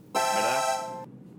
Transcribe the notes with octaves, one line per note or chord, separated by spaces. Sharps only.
C5 E5 G5 A5 E6